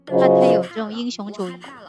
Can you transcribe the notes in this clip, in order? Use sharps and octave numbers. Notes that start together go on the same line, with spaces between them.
C#3 F#3 F4 C5 D#5